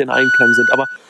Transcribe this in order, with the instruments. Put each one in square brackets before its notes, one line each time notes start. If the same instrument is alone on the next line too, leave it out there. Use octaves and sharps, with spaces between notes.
[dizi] F#6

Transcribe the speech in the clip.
in Einklang sind. Aber